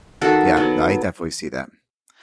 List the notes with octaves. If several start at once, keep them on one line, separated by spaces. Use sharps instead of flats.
D#3 F#4 A4
F#3 B3